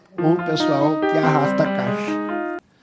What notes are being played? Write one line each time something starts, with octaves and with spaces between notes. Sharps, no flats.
F3
F4
D#4
D#4
G4
C4
G3
G3
G#3
D#4
F4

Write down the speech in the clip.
o pessoal que arrasta a caixa.